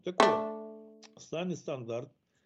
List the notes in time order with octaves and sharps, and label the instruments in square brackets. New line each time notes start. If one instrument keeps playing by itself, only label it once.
[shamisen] A3 D4